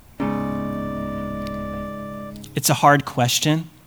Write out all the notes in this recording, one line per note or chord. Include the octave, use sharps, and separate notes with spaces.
D1 G#2 C#3 G#3 B3 C#4 D5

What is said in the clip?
It's a hard question.